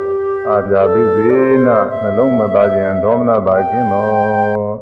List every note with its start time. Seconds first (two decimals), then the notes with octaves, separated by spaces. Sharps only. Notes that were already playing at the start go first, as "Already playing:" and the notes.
Already playing: G4
0.81 A4
1.30 D5
1.35 C5
1.90 E5
3.53 G5